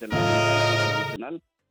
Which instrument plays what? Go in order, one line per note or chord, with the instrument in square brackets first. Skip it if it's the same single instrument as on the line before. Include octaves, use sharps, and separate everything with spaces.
[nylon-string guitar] A2 F4 [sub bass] C#3 [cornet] A#4 [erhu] D#5